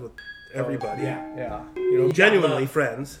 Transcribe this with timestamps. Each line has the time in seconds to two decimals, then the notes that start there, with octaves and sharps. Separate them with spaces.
0.18 G#6
0.81 G5
0.99 D#4
1.76 F#4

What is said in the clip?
with everybody. yeah. yeah. you know, You genuinely friends.